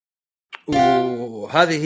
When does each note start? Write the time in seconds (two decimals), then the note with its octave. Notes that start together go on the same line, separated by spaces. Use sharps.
0.72 F4
0.76 G4
0.79 F#5